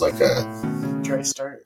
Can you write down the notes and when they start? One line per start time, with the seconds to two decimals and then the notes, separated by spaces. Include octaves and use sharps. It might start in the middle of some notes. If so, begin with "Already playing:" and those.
Already playing: B2
0.11 A2
0.37 A2
0.63 B2 D#3 A3 C#4
0.83 C#3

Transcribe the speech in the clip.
like a Dry start.